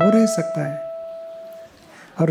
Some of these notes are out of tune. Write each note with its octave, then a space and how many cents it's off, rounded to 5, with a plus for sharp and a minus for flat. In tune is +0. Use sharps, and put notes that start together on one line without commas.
E5 -5